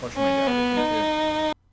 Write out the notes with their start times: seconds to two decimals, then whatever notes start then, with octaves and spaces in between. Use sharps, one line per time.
0.17 C#4
0.47 B3
0.77 D#4